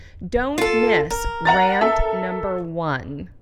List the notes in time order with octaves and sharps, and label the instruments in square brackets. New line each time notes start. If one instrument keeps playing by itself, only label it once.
[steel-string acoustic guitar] F4 A4
A#4
[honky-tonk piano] F#5 A#5 A6
A4 E5